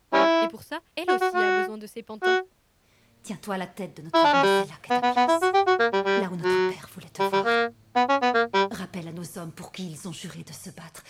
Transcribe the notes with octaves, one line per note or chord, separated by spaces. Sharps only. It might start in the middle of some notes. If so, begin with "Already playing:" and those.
G3 C#4 E4
F#4
F#4
F#4
F#4
E4
D4
C#4
G3
B3
B3
B3
E4
F#4
G4
F#4
A#3
G3
G3
F#3
G3
G3
A#3
B3
C#4
B3
A#3
G3